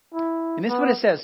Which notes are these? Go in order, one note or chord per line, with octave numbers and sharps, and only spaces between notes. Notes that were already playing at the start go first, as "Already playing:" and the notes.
E4
B3